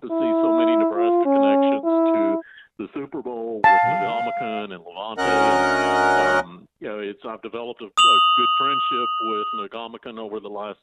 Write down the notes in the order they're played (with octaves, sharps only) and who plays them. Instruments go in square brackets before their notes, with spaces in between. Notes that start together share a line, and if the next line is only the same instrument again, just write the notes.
[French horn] E4
F4
C#4
E4
[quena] F5 [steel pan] A5
[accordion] D2 C#4 A#4 D#5 F#5 F#6
[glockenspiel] D#6 F7 F#7